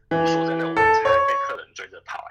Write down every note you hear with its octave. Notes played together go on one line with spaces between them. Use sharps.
E3
A4
C#5